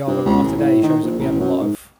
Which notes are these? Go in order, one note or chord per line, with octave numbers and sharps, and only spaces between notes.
G2
C#2
A1
A2
D#3
A#1
A1
F#2
G#2